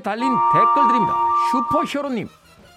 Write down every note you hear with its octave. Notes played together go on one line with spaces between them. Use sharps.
F4 A#5 D6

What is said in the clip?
달린 댓글들입니다. 슈퍼히어로님.